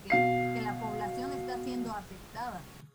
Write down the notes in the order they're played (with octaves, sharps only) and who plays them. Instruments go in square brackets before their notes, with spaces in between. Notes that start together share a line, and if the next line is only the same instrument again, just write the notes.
[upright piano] B2 F5 C7